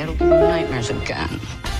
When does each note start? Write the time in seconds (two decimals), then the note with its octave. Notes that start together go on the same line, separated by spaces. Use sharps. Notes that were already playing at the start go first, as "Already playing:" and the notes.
0.20 F4
0.31 E5
0.41 G#4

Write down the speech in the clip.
It'll give you nightmares again.